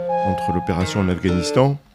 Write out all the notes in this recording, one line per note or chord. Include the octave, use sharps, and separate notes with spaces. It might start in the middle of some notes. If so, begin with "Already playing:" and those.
Already playing: F3
G#5
D#3
D3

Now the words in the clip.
entre l'opération en Afghanistan